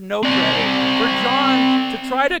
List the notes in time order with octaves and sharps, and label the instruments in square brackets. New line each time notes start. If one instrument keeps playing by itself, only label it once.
[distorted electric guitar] C4 D5